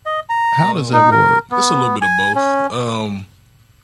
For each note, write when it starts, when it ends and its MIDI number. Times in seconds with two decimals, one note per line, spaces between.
0.06 0.20 75
0.29 0.71 82
0.93 1.10 63
1.11 1.39 70
1.51 1.96 59
2.02 2.32 80
2.35 2.67 61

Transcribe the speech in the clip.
how does um, that work? It's a little bit of both. Um,